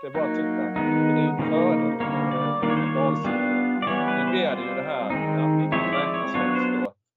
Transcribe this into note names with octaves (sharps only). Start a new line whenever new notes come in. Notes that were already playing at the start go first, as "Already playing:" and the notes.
Already playing: C#5
F#3 A#3 D#4
D#3 G#3 B3 D#4
C#3 F3 A#3 D#4
D3 G3 A#3 C#5
D5
D#3 G3 A#3 D4 F4 D5
C#5
C5
C#5
G3 B3 D4 F4
D5
E3 G3 B3 C#5
B4
C5
G3 C4 F4 C5
D#3 G#3 C4 D#4
F3 G#3 C4 E4 C#5
C#5
D5
C#5
F#3 B3 D4 F4 C#5
C5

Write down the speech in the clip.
Det är bara att titta. Så det är en fördel när det är en kvalserie. Mm. Nu blir det ju det här, ja, vilket räknas högst då?